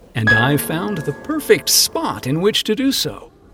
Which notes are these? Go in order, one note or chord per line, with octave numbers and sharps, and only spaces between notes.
G#6